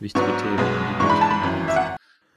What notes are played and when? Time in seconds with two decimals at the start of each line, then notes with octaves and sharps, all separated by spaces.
0.15 G#2 F#3 B3 D4 C#6
0.58 B1 B2 G#3 B3
1.00 G#2 E3 G#3 D4 C#6
1.10 B5
1.21 A5
1.31 B5
1.42 G#1 F#2 E3
1.68 E5
1.76 F#5